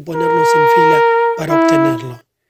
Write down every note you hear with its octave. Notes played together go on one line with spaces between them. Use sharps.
A#4
E4